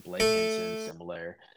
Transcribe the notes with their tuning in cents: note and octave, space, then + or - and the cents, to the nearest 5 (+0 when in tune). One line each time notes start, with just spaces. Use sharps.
A3 +0 A4 +0